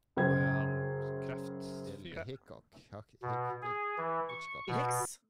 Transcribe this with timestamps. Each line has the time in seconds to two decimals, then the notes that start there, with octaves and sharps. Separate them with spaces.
0.17 F#2 C#3 C5 G5 G#6
3.22 B2
3.62 G#4
3.98 E3
4.29 C#6
4.68 B2